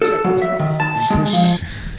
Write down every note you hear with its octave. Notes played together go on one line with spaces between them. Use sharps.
A4
F#3
E5
D#3
A5
G#3
F3